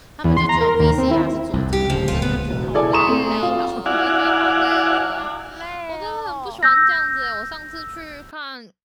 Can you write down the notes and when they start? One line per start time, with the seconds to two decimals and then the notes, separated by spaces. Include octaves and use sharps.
0.24 E2
0.37 C6
0.49 A#5
0.61 A#4
0.79 D#2
0.98 C4
1.11 E4
1.53 C2 F2
1.73 G4
1.90 D1 C#2 F3
2.08 F4
2.22 B3
2.50 E1
2.74 E4 G#4 A4 D5 G#5
2.93 A#5 C6 C#6 D#6 E7
3.09 A3 C4
3.43 F4
3.86 E4 F#4 D5 F5 F#5 G#5
6.63 E6 G6 A#6